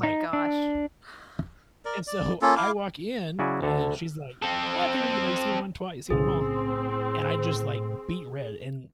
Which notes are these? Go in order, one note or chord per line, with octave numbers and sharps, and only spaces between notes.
D#4
D4
A#4 D5
D5
A#3 C#4 F4 A4
E4 F5 D6
C#3 F#3 E4 F#4 D5 G#5
D2 D3 A4
C4 A4
B1 A2 C#3 C4 G#4